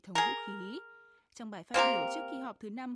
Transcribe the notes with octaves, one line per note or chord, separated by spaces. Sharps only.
G#4 A#4
A#3 C4 G4 A#4